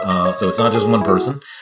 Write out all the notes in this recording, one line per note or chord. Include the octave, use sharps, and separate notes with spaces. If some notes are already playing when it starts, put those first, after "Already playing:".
Already playing: E5
D#5
C#5
C#5
A4
G#4
G#4
E4
F#4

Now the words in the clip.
Uh, so it's not just one person.